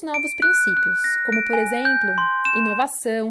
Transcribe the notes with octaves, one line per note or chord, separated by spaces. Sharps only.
D7
F#6
F#6
A#6
D7
G#5
G6
C6
E7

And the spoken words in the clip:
novos princípios, como, por exemplo, inovação,